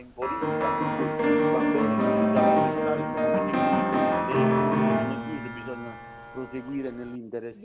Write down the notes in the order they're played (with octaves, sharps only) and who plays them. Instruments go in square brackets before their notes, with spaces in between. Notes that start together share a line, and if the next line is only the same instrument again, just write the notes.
[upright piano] F2
D#3 A#3
F2
D#3 A#3
D#3
A#3 D4
D#3
A#3 D4
A2
G3 C4 D#4
A2
G3 C4 D#4
D#3
A#3 D#4
D#3
A#3 D#4
G2
F3 C4 D#4
G2
F3 C4 D#4
F2
C3 D#3 A3
F2
C3 D#3 A3
A#2